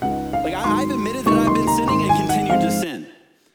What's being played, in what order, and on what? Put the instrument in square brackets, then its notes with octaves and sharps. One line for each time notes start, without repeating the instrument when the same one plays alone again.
[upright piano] C#2 C#3 G#3 D#4 F#5
F5
G#2 D#3 F#3 C6
C#2 C3 D#3 A#3 D#4 C#6
C6
A#5
G#1 G#2 D#3 C6
G#5
F#5
G#2 F3 G#3 C4 F4 F5